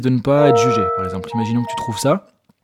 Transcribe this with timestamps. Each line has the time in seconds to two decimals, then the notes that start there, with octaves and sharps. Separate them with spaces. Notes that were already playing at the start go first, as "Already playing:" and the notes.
0.37 A#4 E5 F5 A#5
1.32 G#5 A#5
1.67 E5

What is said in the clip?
de ne pas être jugé. Par exemple, imaginons que tu trouves ça.